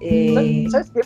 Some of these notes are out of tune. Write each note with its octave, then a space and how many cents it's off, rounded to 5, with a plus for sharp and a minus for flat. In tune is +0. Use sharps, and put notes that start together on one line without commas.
A3 +15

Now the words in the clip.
Eh, ¿Sabes qué?